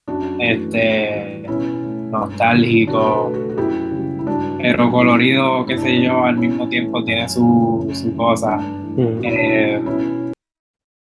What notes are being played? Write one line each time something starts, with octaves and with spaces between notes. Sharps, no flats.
F#2 D4 F#4
E3 A3
A2
E3 G3
B2 C#4 E4
A3
G2
D3 G3
B2 D4 F#4
B4
F#4 A4
A3
F#4 A4
F#4
F#2 E4 G4
C#3 G3
E4
G2 D4 F#4
F#3 A3
A2 C#4 E4
G3
G2 E4
D4
C#4
D4
E3 G3
A2 C#4 E4
E3 A3
F#2 C#4
C#3 E3 A3
F#2
E3 A3
G2 D4
E3 A3
B2 F#4
E4
D4
C#4 E4
G3
B2 C#4 E4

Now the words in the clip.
este, nostálgico, pero colorido, qué sé yo, al mismo tiempo tiene su, su cosa. ujú, Eh,